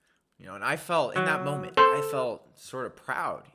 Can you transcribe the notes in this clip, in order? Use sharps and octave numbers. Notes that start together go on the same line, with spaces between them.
F#3
A4 C5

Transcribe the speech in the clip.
You know, and I felt in that moment, I felt sort of proud.